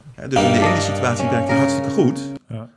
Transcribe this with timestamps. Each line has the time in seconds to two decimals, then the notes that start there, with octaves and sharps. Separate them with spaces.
0.36 G2 G3 A#3 D#4
0.62 D4 D#5
1.19 C#4
1.49 C#3 A#4